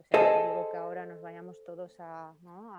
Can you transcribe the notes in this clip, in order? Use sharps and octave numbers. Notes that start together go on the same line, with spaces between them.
G#4 A4 C5 D#5